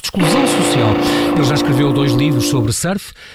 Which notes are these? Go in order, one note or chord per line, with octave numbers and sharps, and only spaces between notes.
D4 F4 B4 C5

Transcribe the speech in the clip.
de exclusão social. Ele já escreveu dois livros sobre surf